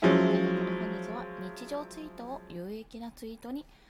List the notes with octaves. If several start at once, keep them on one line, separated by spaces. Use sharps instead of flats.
F3 F#3 G#3 C#4 E4